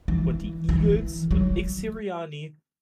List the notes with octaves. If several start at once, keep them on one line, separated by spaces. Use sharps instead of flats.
E3
E3
F#3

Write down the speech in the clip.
Und die Eagles und Nick Sirianni